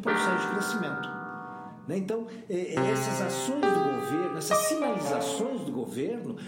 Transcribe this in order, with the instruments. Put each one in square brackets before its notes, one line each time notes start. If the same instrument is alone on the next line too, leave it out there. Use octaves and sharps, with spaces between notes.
[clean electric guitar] A3 B3 D4 D#4 G4 A#4
[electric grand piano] C3
[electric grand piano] G4 [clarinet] G#4
[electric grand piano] D#5 D6
[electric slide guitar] D5 G#5
C#4 A4 C#5 F5
C5